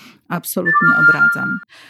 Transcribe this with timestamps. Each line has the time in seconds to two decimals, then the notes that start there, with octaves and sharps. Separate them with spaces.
0.66 A6
0.74 D6
0.82 F6